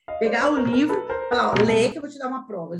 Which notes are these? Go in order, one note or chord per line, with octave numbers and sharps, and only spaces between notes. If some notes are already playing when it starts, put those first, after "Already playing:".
D#5 F5
C5 D5
B4 C#5
A#4 C5
A#4
A4 B4
A#4 C5
A#4
C2 B2 G#3 A#4
A4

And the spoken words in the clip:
Pegar o livro, falar, ó, lê que eu vou te dar uma prova.